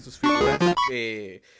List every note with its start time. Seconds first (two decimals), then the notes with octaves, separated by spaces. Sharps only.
0.24 D4 C#6
0.41 C#2 G#4
0.61 F3 F4
0.77 B5 C#6